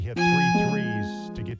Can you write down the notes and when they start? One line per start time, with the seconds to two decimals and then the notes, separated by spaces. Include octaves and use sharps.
0.16 F3 G#5
0.54 G#3